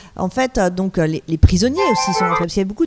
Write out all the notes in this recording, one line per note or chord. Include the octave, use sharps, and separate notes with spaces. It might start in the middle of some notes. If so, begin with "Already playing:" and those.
C5 A5 C6
G5
A4 B4
C5 B5 D6 D#6